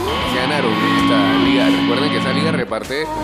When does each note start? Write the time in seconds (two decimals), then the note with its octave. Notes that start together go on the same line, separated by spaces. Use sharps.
0.08 F2 A2
0.80 C#4